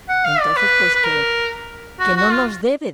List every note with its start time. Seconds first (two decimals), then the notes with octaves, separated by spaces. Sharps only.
0.09 F#5
0.24 F5
0.41 D5
0.56 B4
0.95 B4
1.04 A#4
2.00 F#4
2.16 F#4
2.32 F4